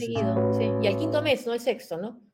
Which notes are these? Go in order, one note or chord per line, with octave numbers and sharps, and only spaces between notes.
A1
F#4 B4 C#5